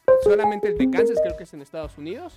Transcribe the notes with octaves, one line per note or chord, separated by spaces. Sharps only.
C5
G#4
G#5
G#4
C4
A#4
D#5